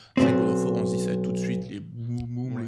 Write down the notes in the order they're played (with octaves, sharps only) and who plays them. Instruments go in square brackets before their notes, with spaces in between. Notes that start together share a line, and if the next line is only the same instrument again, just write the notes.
[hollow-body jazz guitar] B1 G#2 C4